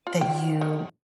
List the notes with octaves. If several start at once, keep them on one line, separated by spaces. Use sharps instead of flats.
F4
G5
D#3